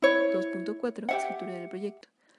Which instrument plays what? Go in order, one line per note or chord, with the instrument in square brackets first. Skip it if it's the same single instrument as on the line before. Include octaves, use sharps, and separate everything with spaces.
[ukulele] E4 C#5
G4 E5 F#5